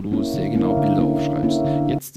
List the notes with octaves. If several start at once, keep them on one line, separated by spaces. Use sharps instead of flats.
A#3 C#4 E4
D3
A#3 C#4 E4
D3
A#3 C#4 E4
D3
A#3 C#4 E4
D3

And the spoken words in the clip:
du sehr genau Bilder aufschreibst. Jetzt